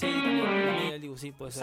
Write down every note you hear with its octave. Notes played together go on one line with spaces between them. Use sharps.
C#4
A#3
G#3
G3
F3